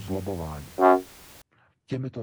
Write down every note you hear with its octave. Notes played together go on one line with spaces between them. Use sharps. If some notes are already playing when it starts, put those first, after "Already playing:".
F#2